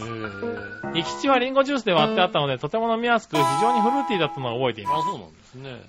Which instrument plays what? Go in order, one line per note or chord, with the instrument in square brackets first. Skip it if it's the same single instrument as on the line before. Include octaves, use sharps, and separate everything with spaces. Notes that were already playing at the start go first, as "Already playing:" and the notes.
[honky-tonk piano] D6
F6
A#3
F#6
C#2
B5
C#4
[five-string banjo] A3
[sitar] E4 [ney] G#5
[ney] B5